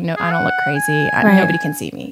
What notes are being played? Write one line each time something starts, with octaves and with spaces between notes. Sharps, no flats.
G#4
F#5
G#5